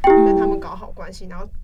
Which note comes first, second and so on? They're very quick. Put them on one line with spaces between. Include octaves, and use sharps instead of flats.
G5 G4 E4